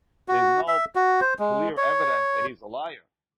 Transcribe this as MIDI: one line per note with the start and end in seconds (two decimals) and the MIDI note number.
0.28 0.61 66
0.68 0.85 76
0.95 1.20 66
1.21 1.34 72
1.39 1.69 56
1.77 2.46 73